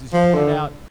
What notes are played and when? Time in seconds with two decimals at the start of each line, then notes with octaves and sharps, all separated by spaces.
0.13 F3
0.34 D3